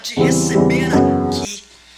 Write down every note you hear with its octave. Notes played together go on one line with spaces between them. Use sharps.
E2 C#3 E3 G3 C4
E2 C#3 E3 G3 C4
F#2 C#3 F#3 B3